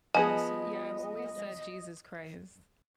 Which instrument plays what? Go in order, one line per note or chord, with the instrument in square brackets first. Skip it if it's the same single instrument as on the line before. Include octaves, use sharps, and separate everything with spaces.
[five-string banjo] F3 B3 G#4 [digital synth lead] D#5 [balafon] G#5